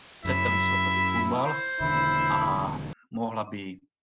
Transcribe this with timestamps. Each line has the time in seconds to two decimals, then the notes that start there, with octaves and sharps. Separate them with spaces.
0.25 F#2 C#3 F#3 E4 E5
1.45 C5
1.80 E1 D3 D#3 E4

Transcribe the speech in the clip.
celý svetový futbal a mohla by,